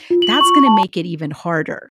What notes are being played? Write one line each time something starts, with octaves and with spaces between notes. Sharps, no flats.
F4
F#7
C#6
A5